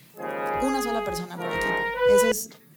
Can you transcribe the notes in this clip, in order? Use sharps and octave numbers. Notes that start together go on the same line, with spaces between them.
D#2 C#3 F3 G#3 G#4
G#2 F3 A3 A#4
B4